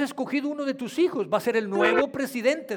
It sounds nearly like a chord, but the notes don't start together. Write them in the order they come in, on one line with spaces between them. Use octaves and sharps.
F4 B4 A4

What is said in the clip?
ha escogido uno de tus hijos, va a ser el nuevo presidente